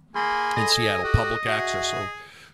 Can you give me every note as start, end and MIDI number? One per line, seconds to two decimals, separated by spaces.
0.15 0.53 58
0.15 0.71 68
0.15 0.99 80
0.15 0.71 83
0.15 0.71 84
0.56 1.37 69
0.56 2.11 75
1.04 1.35 66
1.04 1.33 67
1.04 1.33 79
1.46 1.99 66
1.46 2.29 68
1.46 2.00 76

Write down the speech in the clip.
in Seattle, public access. So